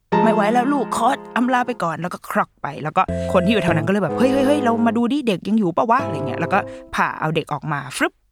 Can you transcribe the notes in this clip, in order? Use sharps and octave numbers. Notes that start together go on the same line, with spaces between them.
F3 G#3 A5 A#5
F2 C5 E5
A2 E3
G#2 B3
G#2 C3 C4 E4 C#5 G#5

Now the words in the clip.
ไม่ไหวแล้วลูกคอสอำลาไปก่อนแล้วก็ครอกไป แล้วก็คนที่อยู่แถวนั้นก็เลยแบบเฮ้ยเฮ้ยเฮ้ยเรามาดูดิเด็กยังอยู่ปะวะอะไรเงี้ยแล้วก็ผ่าเอาเด็กออกมาฟึบ